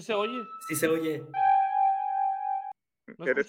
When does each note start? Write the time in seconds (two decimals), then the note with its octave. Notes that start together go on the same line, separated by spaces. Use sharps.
0.14 E6
1.34 G5 G#5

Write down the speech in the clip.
se oye? Sí se oye. ¿Eres